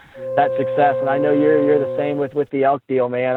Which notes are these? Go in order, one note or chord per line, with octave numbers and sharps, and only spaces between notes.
B2 C5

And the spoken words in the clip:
that success. And I know you're you're the same with with the elk deal, man.